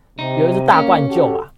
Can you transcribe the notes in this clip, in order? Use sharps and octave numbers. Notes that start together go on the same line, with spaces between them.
C3 D#4
A#3 C#4
F#4 G4 A4